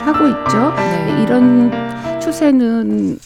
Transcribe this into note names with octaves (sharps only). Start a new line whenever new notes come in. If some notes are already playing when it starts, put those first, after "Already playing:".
Already playing: E2 A#3 D6
D4 E6
C3 D6
G3 A5
D4
C3
A#3
E4